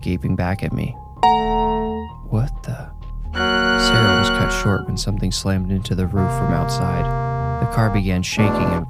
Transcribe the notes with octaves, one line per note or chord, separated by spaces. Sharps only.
A3 F#5 A#5
F#3 A#3 F6 F#6
C3 A#3
E2 B2 A3 D4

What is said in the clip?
gaping back at me. What the? Sarah was cut short when something slammed into the roof from outside. The car began shaking and